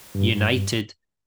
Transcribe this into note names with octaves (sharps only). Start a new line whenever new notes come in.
G2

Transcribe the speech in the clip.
United.